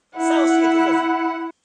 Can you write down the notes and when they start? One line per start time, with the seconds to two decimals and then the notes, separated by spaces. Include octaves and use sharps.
0.17 E4 F#5